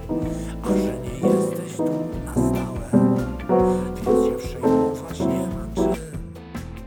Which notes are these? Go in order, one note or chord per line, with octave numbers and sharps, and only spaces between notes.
E3 B3 D#4
G3 D#4 F#4 B4
E3 G3 B3 F#4 C5
E3 B3 D#4
B2 F#3 C4 E4
B2 G3 C4
F#3 B3 F#4 C5
A3 C4 F#4 B4
A3 C4 D#4 A4
C3 F#3 C4 E4
F#3 B3 E4 G4